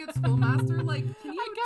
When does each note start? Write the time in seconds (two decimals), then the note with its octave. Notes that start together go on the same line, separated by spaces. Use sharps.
0.16 C3
0.27 C3
0.37 A#2